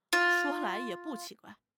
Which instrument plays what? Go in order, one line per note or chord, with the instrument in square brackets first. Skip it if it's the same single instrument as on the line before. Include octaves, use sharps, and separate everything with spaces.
[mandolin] F4